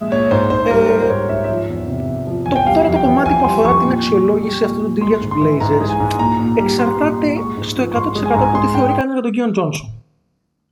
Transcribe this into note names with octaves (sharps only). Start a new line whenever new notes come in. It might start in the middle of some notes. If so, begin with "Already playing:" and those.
Already playing: A#2 F3 G#3 E5
A#2 C#5
G#2 C5
G#2 C5
G3 A#4
A#4
G3 C5
C5
G#2 C#5
G#2 E5
C#5
F3 E5
E2
C3
E2
F3
E2 G#5
G5
G3 F5
F2
G5
E3
F2 G#5
G3 C6
F2 C#6
A#2
A#2
G3
G3
A#2
A#2
G#3 C6
G#2
C6
E3
G#2 A#5
G#3
G#5
G#2
A#2 A#5
A#2
G3
G3 C6
A#2
A#2
G#3 C#6
G#2
F3
C#6
G#2 C6
G#3
G#5
G#2 A#5
G#5
G#3 C6
G#2 G5